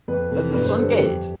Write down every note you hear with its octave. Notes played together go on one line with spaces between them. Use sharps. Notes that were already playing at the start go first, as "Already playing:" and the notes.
F2 B4
E3 A3
G2 B4
C5
D3 G3 A4
G4
F2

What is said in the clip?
Das ist schon Geld.